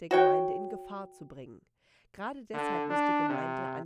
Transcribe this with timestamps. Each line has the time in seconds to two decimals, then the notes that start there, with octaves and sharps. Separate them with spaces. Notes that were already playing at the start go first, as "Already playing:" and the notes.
0.11 F#4 C#5 G5
2.54 D3
2.90 D4
3.29 C3